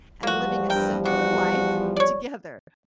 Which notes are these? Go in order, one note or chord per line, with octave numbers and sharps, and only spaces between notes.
E2 F3 G3 A#3 F#4
G2 A#4 G5
C3 F#4
C#5 D5